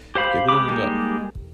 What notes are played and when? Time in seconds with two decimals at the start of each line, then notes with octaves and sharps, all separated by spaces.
0.15 G4 C5 F5 B5
0.49 G#3 G4 B5 D6
0.68 G3 G#3 A#3 D#4 G4